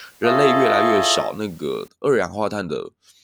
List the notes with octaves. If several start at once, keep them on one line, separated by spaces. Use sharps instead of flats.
E4 F4 G#4 A4 C#5 D#5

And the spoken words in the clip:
人类越来越少，那个二氧化碳的。